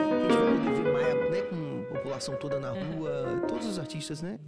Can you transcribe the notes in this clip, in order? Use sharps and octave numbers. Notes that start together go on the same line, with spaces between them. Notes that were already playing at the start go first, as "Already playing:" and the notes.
Already playing: D#4
B3
A#3
C#4
G#4
B4
B4
B4
C#5
C#5
C#5
C#5
B4
F4
D#4